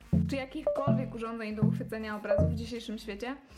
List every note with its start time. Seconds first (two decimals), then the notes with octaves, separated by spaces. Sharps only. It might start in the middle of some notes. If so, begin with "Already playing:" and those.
0.13 F2 D3 F3 A3
0.67 D5
0.77 D#5
0.87 C3 F3 A3 E5
1.62 C3 F3 A3
2.31 D5
2.38 F2 C#3 E3 D#5